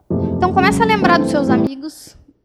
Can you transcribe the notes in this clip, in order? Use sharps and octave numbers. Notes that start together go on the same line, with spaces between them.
F#1 E2 C3 F3 A3
C#2 C#3 F#3
G2 E3 A3 C4
A2 E3 G3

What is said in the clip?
Então começa a lembrar dos seus amigos